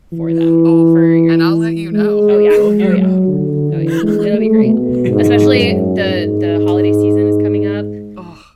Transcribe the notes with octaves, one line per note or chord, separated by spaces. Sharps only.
E3
G#3
F#3
D3
E3
G#3
A3
B2
G#2
F#2
G#2